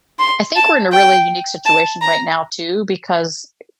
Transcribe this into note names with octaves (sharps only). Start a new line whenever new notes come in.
C6
A5
G5
A5
A#5